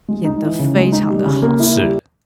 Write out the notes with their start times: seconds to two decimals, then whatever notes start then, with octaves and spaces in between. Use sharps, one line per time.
0.08 G#3
0.24 D#4
0.42 E3
0.59 C#3
0.76 G#3
0.92 D#4
1.10 G3
1.26 C#3
1.42 A#3
1.60 E4
1.77 G3